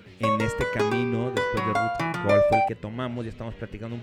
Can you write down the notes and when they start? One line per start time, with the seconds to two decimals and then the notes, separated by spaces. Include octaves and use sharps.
0.23 C#5
0.40 A#4
0.61 B4
0.79 G#4
0.91 G4
1.37 B4
1.57 F#3
1.75 F5
1.99 E3
2.14 F3
2.29 D5
2.52 G5